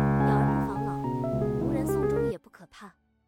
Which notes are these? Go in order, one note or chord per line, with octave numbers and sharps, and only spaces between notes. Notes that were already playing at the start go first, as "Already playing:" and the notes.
Already playing: C#2
C#3 G#5
C#3 A#5
C#3 G#5
B2 A#5
E5
C#2
G#4
C#2 E4
D#4
C#2 G4
G#4
A#4